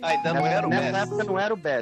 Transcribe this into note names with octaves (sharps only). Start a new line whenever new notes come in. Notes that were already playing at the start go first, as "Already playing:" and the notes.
Already playing: B3
G#5
E3
F#5
B2
G#4